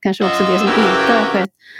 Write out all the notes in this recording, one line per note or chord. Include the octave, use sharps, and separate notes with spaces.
C#4 F4 D#5 F#5 E6
C#3 E3 F#4 G4 A#4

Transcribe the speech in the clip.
kanske också det som inte har skett.